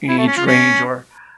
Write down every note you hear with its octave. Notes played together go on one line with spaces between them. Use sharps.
E4
A3
C#4
F4
C#4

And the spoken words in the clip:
age range or